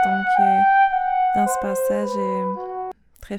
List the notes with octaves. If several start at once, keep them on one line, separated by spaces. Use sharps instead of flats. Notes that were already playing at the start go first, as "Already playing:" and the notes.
Already playing: F#5
G5
F#5
C5
B4
F#4